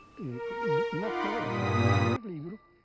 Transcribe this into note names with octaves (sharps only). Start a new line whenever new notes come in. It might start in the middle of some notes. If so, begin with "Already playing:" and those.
A#4
D#4 F4 F#5 B5 C6 D6
G2 A#2 D#6 B6